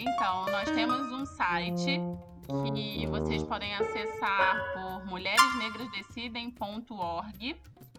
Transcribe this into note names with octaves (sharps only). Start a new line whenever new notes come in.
F5
C#6
D5
D#4
D#6
F3
C#3
D#2
A4
C#5 B5 F#6 G#6
C6 D6 F6 A6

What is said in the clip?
então, nós temos um site que vocês podem acessar por mulheresnegrasdecidem.org.